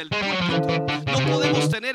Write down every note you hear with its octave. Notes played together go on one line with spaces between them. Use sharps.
G#3
G3
F#3
F3
E3 C#4 E4 A4 C5 F5
E3
D3
C#3
C3
C#3 D#4 G4 B4 D#5
D3
D3